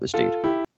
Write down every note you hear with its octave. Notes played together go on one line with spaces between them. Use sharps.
F4 A4
E4 G4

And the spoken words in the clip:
this dude.